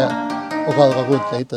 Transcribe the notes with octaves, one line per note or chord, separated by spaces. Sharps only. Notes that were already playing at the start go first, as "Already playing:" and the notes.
Already playing: D4
A#3
G4
D#4
D#4
G4
G#3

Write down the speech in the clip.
Ja. Och röra runt lite